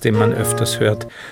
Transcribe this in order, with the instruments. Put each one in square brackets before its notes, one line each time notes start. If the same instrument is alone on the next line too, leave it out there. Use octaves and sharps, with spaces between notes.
[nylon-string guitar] C3 [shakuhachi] A#4
[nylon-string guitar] A#2 [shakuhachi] G#4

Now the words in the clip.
den man öfters hört